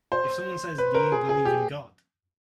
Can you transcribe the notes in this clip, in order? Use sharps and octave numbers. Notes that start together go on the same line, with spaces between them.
C5
B4
A#4
G#4
G#4
G4